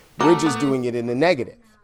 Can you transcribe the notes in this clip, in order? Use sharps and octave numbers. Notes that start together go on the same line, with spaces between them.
F#3 A3 A#4 A5 D6
B3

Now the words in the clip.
We're just doing it in the negative,